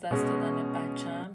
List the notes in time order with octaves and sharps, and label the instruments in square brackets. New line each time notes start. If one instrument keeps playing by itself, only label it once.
[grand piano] B2 G#3 C#4 G#4